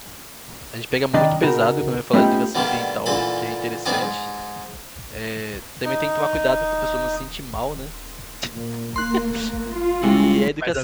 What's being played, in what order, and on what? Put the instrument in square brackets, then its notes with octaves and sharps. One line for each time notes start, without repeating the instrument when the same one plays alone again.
[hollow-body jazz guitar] C2 D#3 D4 D5 D#5
C#3 D#4 F#4 A#4
A3 B3 C#4 D#4 F4 G4
[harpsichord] B2 D3 D#3 G3 A3 A#3
A#2 D3 E3 A4 B5
D#3 E3 B3 C4 D4
G#2
[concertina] D#4
[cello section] A#2
[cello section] A#3 [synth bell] C6 F#6
[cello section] F4
[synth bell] G3 G#3 E4